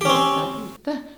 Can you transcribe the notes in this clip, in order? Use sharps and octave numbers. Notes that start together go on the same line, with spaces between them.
C4 C#4 G4